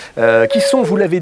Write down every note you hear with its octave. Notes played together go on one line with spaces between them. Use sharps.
C#5
C#5
B4
A4